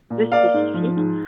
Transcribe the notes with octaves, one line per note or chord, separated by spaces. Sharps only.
A#2
A#3 D5 F5
G#2
F3
G#2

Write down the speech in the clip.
de spécifique,